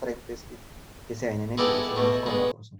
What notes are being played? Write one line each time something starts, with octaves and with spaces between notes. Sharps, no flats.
G#3 B3 E4 G4 A4 D5
B2 A3
G#3 B3